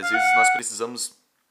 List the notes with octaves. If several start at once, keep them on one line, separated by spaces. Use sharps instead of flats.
F5
F#5